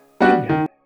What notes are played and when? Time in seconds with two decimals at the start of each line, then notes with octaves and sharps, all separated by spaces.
0.20 G3 B3 D4 F#4
0.49 D#3